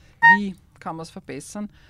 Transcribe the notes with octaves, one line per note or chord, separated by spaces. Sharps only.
A#5